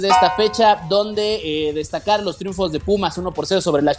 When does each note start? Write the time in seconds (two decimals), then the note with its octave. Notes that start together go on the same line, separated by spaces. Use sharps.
0.10 C5 F#5 A#5 D#6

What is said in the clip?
de esta fecha, donde eh, destacar los triunfos de Pumas 1 por 0 sobre las